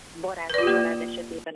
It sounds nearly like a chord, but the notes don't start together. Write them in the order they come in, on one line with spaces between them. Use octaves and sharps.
B4 D5 F4 G4 A#3